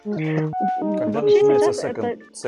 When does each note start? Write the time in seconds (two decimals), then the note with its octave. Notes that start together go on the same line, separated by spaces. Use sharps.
0.05 G#3
0.16 D#3
0.53 F#5
0.82 D#4
1.21 G#4
1.40 G#4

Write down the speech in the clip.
Когда Вообще начинается second, это...